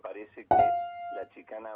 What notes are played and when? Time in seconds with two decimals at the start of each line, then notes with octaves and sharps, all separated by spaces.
0.51 F#5
0.59 F5